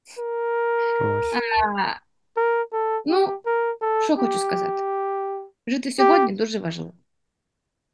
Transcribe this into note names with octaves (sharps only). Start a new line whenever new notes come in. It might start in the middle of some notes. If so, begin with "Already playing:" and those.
A#4
A#4
A4
G4
A#4
A4
G4
G4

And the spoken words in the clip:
Ось. А, ну, що хочу сказати. Жити сьогодні дуже важливо.